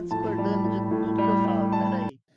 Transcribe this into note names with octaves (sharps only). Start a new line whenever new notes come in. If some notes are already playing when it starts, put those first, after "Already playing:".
Already playing: F3
A2 A5
G3
A2
A2
G3
G3
G3 A5